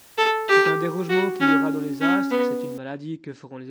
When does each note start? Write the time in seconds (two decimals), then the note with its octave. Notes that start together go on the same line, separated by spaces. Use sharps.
0.18 A4
0.48 G4
1.09 F#4
1.40 C#4
2.01 C#4
2.31 B3